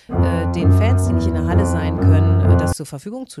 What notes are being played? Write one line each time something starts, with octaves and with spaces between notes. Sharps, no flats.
F2
F#2
E2
F2
F#2
F2